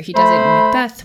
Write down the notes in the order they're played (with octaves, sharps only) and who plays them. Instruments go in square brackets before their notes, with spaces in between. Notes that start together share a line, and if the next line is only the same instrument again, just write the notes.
[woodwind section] A3 C5 B5